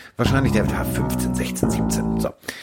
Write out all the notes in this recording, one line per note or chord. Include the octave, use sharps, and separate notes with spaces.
G1
C#2
B1
B1
A1